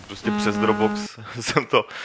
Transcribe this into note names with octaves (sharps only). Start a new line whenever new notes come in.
G#3
G#3